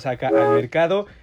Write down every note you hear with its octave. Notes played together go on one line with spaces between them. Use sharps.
E4 G#4 C#5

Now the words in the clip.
saca al mercado,